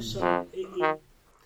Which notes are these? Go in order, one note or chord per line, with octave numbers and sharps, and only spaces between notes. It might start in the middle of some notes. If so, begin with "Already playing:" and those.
F2
D#3